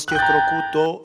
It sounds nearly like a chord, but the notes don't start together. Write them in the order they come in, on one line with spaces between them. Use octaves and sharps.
F#6 G5 G6 A6 A#5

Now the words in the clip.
z těch kroků, to,